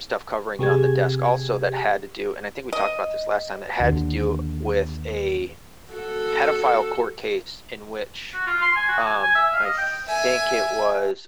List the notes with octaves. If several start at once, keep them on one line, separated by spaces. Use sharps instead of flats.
C3 G4 G#4 G#6
D#5
D#2 D3
F#4 A4
F#4
F4
C6
G#5
F#4
G#5
G#5
E5
F5
D#5
G5
E5 G#5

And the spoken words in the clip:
stuff covering it on the desk also that had to do and I think we talked about this last time it had to do with a pedophile court case in which um, I think it was